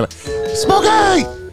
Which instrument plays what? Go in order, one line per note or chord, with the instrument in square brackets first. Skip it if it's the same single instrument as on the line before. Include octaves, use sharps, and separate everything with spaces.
[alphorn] C#3 [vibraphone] A4
[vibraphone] G#4
[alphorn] B2 [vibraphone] G#4
[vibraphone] F#4
E4
F#4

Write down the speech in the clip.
Like, Smokey,